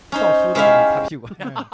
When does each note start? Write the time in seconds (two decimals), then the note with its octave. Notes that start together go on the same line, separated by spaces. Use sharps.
0.12 C#4 D#4 C5
0.55 G#3 C#4 E4 G4 E5 F5